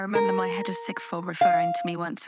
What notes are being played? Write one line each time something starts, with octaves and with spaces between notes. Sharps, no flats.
A#4
F5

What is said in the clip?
remember my head of sixth form referring to me once